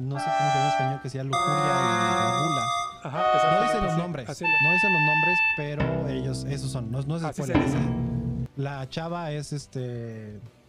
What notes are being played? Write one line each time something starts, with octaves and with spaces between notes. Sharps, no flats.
D4 E5 G5
F3 F#3 F5 D6 D#6
F#4 D#5
A5
C2
D#1 C#2 C4 D4
F1 B1 E3 A#3